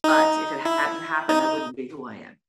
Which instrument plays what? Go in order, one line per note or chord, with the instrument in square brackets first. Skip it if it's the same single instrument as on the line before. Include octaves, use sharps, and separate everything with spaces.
[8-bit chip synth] D#4
E4
D#4